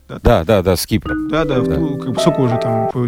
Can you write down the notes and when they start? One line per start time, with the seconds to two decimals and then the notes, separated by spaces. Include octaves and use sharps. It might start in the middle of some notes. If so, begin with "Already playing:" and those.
1.06 D#4 F#6
1.37 B4
1.51 E3 C4 G4 D5
2.17 A4 D#5 E5
2.51 G4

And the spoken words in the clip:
Да, да, да, да, с Кипром. Да, да, да. В, как бы, сколько уже там,